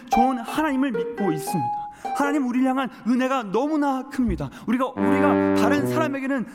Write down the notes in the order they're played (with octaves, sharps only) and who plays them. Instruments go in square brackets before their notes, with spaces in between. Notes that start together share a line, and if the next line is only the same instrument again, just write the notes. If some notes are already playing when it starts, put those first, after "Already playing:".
[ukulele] G5
A5
A#4
G4
G#5
G5
A#4
[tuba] G2
B2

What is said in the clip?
좋은 하나님을 믿고 있습니다. 하나님 우리를 향한 은혜가 너무나 큽니다. 우리가 우리가 다른 사람에게는